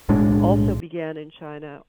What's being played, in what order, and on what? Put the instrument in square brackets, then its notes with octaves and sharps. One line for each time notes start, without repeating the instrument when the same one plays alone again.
[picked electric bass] B1 A2 G#3 D4